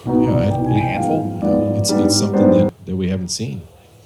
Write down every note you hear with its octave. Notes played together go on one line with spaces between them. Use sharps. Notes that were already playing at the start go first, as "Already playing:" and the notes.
C2 B2 B3 D#4
D5
C2 B2 B3 D#4 G5
G#5
G5
G#2 F3 G#3 B3 F5
G#2 F3 G#3 B3 D5
G#2 G3 B3 D4
G#2 G3 B3 D4 C5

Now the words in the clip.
Yeah, I, A handful. No, it's it's something that, that we haven't seen.